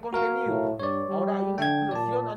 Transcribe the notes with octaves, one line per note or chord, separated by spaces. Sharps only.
F#4 A#4 F5
A2
G2 C#5 D5
G3
D3 G5 G#6
A#2 D5 A5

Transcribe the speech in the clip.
contenidos? Ahora hay una explosión a